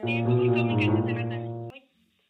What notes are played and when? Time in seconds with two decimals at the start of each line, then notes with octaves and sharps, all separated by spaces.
0.03 A#2
0.25 B2
0.48 A#2
0.70 G#2
0.87 A2
0.92 A#2